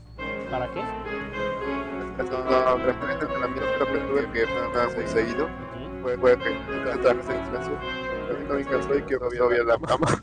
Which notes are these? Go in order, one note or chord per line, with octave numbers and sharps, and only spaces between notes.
D#3 G#3 C#4 C5
F#3 C#4 C5
D#3 A3 C4 A4
D#3 G#3 C#4 G#4
E3 G#3 C#4 C5
F#3 A3 C#4 G#4
F#3 C#4
F#3 C4 F#4
D#3 G#3 C#4 E4
F#3 A3 C4 E4
E3 C4 C#5
E3 C4 C#5
D#3 G#3 C4 C5
D#3 G#3 C#4
D#3 G#3 C4
F#3 A3 C#4 C5
D#3 F#3 A3 C5
E3 G#3 C#4 C5
F#3 C4 C#5
E3 C4
F#3 C#4
F#3 C#4
D#3 A3 C#4 C5
E3 G#3 C#4 G#4
E3 C4 F#4
F#3 A3 C#4 E4
E3 C4 F#4
F#3 C4 C5
D#3 F#3 A3
F#3 C#4
D#3 F#3 A3 C#4 C#5